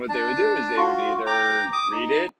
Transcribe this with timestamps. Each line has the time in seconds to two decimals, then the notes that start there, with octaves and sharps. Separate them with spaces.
0.09 D4 A5
0.77 F4 F#4
1.26 G5 A#5 D6
1.73 D6 D#6
1.92 D#4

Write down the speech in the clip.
what they would do is they would either read it